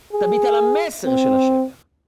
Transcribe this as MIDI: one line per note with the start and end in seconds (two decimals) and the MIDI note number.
0.13 0.84 68
1.05 1.65 60